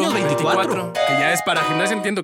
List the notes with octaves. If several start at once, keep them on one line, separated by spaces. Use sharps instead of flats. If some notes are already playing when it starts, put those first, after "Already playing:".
A#2 G3
D#5 F5 F#5 G#5
D#4 F#4 B4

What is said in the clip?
años, 24. 24, Que ya es para gimnasia, entiendo